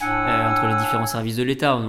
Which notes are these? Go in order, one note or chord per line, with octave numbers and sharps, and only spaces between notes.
A2 D4 F#5 G#5 E6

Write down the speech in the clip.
euh, entre les différents services de l'État.